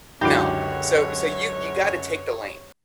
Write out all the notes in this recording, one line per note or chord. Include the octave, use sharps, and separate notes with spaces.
C#2 F#2 D3 D#4 E4 F#4 G4 C#5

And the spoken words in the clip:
No. So, so you, you got to take the lane.